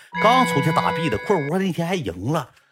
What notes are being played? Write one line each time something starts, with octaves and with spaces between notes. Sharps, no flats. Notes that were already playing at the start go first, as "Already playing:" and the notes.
F3 B4 B5 G#6 C7 C#7